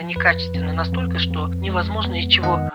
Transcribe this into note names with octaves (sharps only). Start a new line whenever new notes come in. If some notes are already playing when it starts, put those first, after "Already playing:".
Already playing: F3
F2 B4
F2
F2
F2
G#3
B3
D#3 D#5 F#5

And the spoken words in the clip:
некачественна, настолько, что невозможно ничего